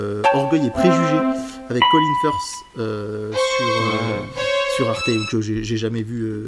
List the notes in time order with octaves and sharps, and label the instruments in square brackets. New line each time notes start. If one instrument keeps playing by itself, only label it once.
[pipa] C#5 G5 A5
[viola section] C4 [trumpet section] E5
[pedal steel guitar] B5
[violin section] C5 C#6
C5 C#5
E6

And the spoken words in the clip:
Orgueil et Préjugés avec Colin Firth sur, Ouais. sur Arte, que j'ai jamais vu